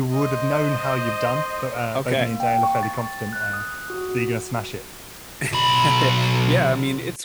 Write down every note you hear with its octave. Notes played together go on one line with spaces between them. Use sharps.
C5 D#5
A#3
G5
C#6
A6
F#6
D#6
F#4
B1 B5